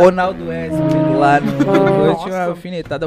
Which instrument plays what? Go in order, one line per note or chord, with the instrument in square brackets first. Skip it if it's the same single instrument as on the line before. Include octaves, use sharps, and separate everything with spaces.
[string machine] E2
[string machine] C#3 E3 [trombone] D#4
[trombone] G3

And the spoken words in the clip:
Ronaldo Esper lá no, no coach, uma alfinetada.